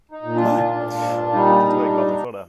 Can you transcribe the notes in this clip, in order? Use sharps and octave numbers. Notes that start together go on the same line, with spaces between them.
D#4
A#2
D4 F4
D4
A#2
G3 D#4
D4